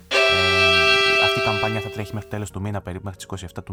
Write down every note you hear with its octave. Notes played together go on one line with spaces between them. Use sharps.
G4 E5